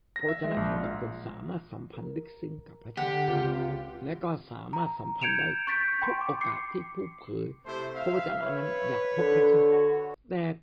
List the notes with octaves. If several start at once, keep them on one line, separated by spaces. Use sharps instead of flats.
A#6
E5
G#3
A#1
F4
A#4
D3 G4 F#5
C#2 C4 F4
A#5
G6 G#6 C#7 D7 E7 F7
C#6 G6 A6 B6 D7
G5 B5 C6
D6
D6 C7 C#7
C3 A3 E4 C5
E5 F5
B4 C#5
D3
F#4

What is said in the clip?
พระวจนะเพียงบางคนสามารถสัมพันธ์ลึกซึ้งกับพระเจ้าและก็สามารถสัมพันธ์ได้ทุกโอกาสที่ผู้เผยพระวจนะนั้นอยากพบพระเจ้าแต่